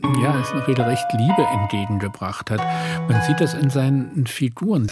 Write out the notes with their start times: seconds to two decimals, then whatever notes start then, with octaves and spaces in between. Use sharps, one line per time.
0.04 C#3 D4 C#6
0.34 B4 D5 D#5
0.80 F5 F#6
1.29 D#4 F5 A#5 B5 F#6
2.58 E3 F#4 B4 C#5
3.11 B4 F#5 G#5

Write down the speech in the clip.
ja, ist eine regelrecht Liebe entgegengebracht hat. Man sieht das in seinen Figuren.